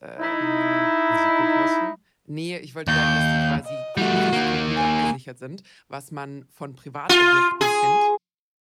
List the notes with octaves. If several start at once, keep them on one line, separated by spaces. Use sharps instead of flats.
D#4 E4
D#2 G6
D#5
G3 A3 F#4
D#3 A#3
G#5
F4
G#4